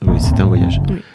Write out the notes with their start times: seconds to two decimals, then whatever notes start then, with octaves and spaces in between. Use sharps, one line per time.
0.06 E1 A1 F#2 A#3
0.22 D1 C#2 C4
0.36 A2
0.56 F2 C4
0.72 F#1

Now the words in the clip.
Oui, c'était un voyage. Oui.